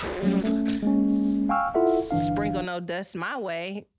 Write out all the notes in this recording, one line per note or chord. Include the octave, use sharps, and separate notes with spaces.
F#3 G3 A3 C#4
A3 C#4
G#3 A#3 C#4
F5 G5 G#5 C#6 E6 F6
E4 F4 A4 E5 F#5
G1 E3 D4 F5